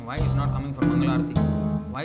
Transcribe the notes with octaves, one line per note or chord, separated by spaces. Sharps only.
F1 C2
F1 E3 F3 D4
E2 D#3 G#3 A3